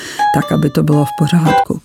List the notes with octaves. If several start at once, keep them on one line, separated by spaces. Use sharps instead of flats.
G#5
D5
G#5
G4 B4 C5 G5